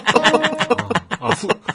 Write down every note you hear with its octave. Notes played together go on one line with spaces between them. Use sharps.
D#4